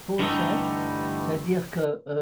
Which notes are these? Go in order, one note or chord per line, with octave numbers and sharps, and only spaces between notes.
G2 D3 E3 G3 A3 D#4